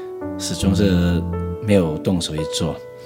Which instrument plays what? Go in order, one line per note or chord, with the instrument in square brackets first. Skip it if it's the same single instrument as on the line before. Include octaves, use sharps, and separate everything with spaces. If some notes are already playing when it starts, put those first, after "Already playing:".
[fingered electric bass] F2 F3